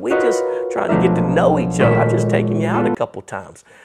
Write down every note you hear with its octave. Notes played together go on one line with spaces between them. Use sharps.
F4 F#4 A#4 B4 C#5 D#5
B1 F3 A3 D4 A#4 E5
G#1 A#2 A3 C#5 B6 E7
B3 F4 A4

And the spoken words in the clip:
We just trying to get to know each other. I've just taken you out a couple times.